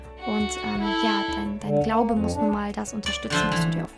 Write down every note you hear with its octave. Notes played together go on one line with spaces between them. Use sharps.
F#4
E4 A4
D3
A#3
F2
D4
D5
D3 F3 E5
E3